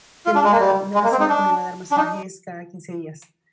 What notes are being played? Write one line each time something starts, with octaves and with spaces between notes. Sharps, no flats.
F4
D4
G#3
A#3
G3
G#3
A#3
C4
D#4
D4
D4
D#4